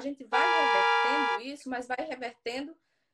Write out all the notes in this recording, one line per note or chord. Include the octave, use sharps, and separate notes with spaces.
A#4 G#5 B5 D6 F6